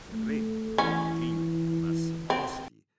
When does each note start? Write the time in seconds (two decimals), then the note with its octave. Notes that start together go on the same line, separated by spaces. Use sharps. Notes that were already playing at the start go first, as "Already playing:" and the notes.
0.12 A3
0.78 E3 C#4
2.30 C4